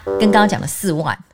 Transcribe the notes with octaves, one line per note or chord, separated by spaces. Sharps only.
G2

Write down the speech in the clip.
跟刚刚讲的四万